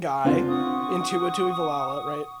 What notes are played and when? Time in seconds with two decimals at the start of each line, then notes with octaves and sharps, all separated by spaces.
0.25 D3 C4 F4
0.48 F#5 C#6 D#6